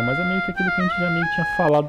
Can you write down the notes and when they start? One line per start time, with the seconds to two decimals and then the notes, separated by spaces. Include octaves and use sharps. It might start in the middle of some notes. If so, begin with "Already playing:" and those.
Already playing: F5
0.56 G5
0.68 F5
0.80 D#5
0.92 F5
1.23 G#5